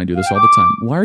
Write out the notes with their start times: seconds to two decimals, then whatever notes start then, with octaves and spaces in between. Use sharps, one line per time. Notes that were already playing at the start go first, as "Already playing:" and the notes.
0.15 F5
0.25 G5
0.35 D6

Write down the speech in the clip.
I do this all the time, why are